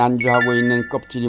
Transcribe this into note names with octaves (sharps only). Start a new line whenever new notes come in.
C#7
B6
F6
A6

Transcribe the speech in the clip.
안주하고 있는 껍질이